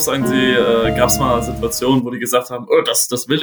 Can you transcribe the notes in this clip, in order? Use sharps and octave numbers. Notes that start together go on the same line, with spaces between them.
A2 C#3 F#3 G#3
C#2 A2 D#5 F5